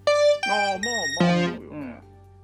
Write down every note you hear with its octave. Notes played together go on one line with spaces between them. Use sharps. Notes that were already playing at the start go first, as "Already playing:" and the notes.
D5
G5
A#6
F3